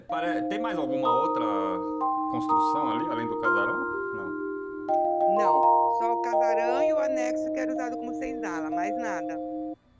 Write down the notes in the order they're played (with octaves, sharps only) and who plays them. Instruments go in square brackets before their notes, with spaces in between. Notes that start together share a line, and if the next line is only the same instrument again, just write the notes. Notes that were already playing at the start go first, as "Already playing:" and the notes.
[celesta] D#4 F5
D#4
C5
C5
D#4
C5
A#4 A#5 D#6
D#4
D#4
A#4
A#4
D#4
D#4 G5 C6
D#4
D#4
A#4 A#5 D#6
A#4
D#4
F4
A#4
A#4
F4 C6 F6
F4
F4
G4
G4
D#4
G4
D#4
D#4
F4 D#5 G5
F4 F5
F4 D#5 G5
A#4 C6
A#5
F4 G5
F5 A#5
A#4
A#4
F4
F4
F4 D#5 G5
A#4
F4 F5
D#4 D#5
C5
D#4
D#4
D#4
D#4
D#4 F5
A#4
D#4
A#4
D#4
D#4
C5 F5
C5
C5
D#4
C5
D#4